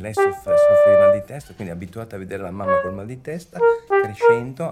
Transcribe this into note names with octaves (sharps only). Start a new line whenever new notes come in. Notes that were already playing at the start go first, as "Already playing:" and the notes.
G4
D5
C#5
A#4
G4
A#4